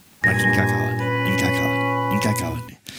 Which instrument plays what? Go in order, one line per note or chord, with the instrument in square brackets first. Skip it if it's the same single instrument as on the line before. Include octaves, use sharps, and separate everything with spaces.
[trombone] G2 [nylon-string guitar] A#2 [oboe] G#5 [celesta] A#6
[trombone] C#4 [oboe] B4